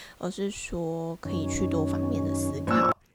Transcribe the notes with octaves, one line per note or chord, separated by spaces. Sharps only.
F#2 D#3 C#4
A#1 G#5 E6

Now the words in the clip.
而是说可以去多方面的思考。